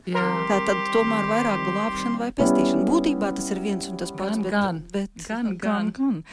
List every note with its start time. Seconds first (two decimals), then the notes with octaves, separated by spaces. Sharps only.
0.15 D#3 G3 C4 G4 A#4 C6
2.39 G3 B3 C#4 E4